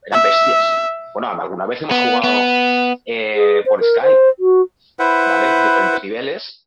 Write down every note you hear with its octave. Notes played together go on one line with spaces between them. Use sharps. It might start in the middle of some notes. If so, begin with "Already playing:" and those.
E5
B3
B3
G#4
C5
A#4
C5
F#4
E4 B4 C5 F#5